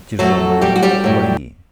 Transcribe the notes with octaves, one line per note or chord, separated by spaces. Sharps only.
F#2 F#3 A3 A4
G3 G4
F#4
G3 G4
A2 F#3